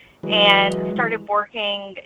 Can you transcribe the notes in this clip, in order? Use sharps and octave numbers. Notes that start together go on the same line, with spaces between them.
E3 F#3 G#3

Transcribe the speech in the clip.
and started working